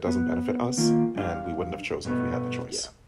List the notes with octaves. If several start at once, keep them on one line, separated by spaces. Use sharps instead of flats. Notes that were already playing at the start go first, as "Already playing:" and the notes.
B3
D#3 A#3 F4
G3 D4 F5
G2 B2 A3 B3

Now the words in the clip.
doesn't benefit us, and we wouldn't have chosen if we had the choice.